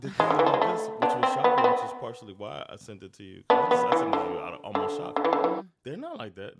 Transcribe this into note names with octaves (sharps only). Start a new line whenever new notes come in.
G#3
D3
E3
F3
G#3
A3
B3 D4
C4
B3
C4
B3
B3 D4
B3
E3
D3
D3
D3
E3
D3
E3